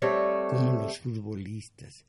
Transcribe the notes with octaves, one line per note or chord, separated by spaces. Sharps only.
G3 A3 C4 C#5